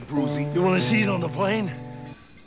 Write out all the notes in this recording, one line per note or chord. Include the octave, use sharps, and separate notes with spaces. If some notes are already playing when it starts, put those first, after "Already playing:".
D3
B2